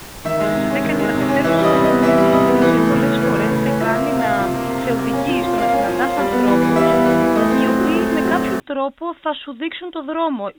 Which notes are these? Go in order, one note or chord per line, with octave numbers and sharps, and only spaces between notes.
D#3 E5
G#3
C3
C#4
D#3
G#3
C3
C#4
E3 E5
G3 D#5
C3
B3 D#5
E3 E5
G3
C3 D#5
B3
E3
A3
C#3
C#4
E3
A3
C#3
C#4
F3 E5
A#3
C3
F5
C3
F3
A#3
C3
C3
A#3
C#4
F3
F4
A#3 F5
C#4
F3
F4
G3
B3
E3
E3
G3 E5
B3
E3
E3
A3 D#5
C4
F#3
F#3
A3
C4
F#3
F#3